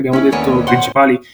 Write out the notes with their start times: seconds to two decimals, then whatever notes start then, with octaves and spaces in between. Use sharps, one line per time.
0.13 C#4 E4
0.32 D#2 B3 C#5 D5 G#5
0.67 C5 F#5 C6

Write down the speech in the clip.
abbiamo detto principali,